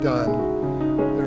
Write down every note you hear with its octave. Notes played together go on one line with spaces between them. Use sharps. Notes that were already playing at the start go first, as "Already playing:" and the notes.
Already playing: C#3 D#4
E4
G#3
F#4
C#3
D#4
G#3 C#4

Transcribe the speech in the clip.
done. There